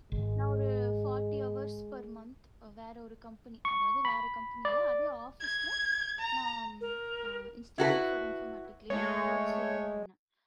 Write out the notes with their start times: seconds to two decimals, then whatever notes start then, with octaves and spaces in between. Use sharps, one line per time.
0.12 G#1 G#3
3.65 C#6
4.05 B5
4.65 D5
5.41 G#6
6.19 A#5
6.80 A#4
7.78 E4 F#4 A4 B4
8.90 G#3 A3 C#5